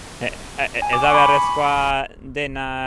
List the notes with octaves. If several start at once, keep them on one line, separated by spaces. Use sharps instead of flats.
G#5
D6
C#6
B5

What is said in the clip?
E, e, ez da beharrezkoa dena